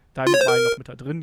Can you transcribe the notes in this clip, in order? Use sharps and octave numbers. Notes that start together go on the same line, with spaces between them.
F4
C#5
C5
A#4